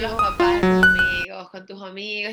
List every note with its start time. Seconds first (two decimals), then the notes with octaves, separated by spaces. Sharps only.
0.19 D#6
0.40 F4
0.63 F#3
0.83 F#6
0.99 F#6